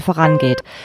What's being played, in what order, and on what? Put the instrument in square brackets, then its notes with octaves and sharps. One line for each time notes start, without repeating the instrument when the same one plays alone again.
[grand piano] C5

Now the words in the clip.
vorangeht.